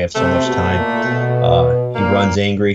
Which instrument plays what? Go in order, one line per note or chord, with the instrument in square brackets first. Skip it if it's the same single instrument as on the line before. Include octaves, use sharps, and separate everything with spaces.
[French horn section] C3 [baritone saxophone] A3
[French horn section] B2
A#2
B2
[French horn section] A#2 [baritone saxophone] A#3